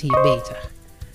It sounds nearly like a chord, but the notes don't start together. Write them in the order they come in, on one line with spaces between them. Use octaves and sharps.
C#6 D#5 C5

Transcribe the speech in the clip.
hier beter.